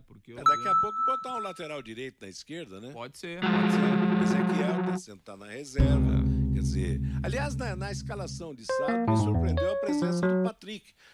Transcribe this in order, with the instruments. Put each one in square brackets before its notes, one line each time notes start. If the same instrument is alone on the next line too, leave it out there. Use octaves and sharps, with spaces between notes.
[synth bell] E6
[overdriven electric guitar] F3 F#3 [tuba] G#3
[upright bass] C#2 C3
[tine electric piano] C5
A#3
A2
G#2
E2
C#5
D4
F3
F#3